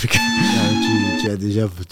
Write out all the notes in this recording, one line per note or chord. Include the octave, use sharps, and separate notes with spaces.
A#3 A5
C#4 E4
A#3 G#5
C#4 E4
B3 A5
D#4 G#4 C#5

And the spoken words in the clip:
Ah, tu, as déjà,